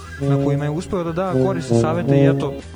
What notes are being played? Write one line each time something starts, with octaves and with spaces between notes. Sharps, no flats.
C#3
C3
A#2
C#3